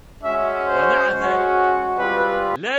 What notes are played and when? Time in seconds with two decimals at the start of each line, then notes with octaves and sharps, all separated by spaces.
0.22 G#3 C#4 F#4 E5
0.66 C5
1.09 G#3 C#4 F#4
1.97 G3 C4 F4 B4